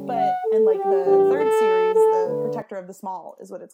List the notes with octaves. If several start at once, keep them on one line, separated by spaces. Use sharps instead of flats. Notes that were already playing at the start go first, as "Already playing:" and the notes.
Already playing: D3 G3 C#4
F#5
A4
G4
A2 E3 G3 D4 G4
A4
A4
D3 A3 D4 B4